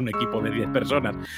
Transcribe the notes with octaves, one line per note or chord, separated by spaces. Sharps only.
G#3 C#6 E6
C#3
C#3
F#2